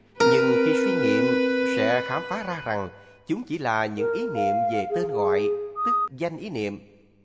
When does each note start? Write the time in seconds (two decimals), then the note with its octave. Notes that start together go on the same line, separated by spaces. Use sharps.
0.20 C4 A#4 B4
3.98 A#4
4.35 F5
4.90 G#4
5.12 G#4
5.77 D#6